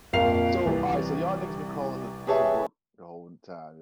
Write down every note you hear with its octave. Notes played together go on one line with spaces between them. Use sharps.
A#1 F2 A#4 F5 C7 F7
C2 E3
G4 G#4 B4 C#5 E5 A5